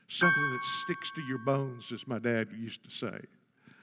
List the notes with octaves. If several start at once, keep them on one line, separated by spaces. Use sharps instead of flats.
C#6 G6